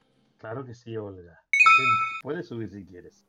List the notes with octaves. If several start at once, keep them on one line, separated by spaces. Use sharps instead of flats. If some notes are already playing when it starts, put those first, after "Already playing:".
C#7
D#7
E6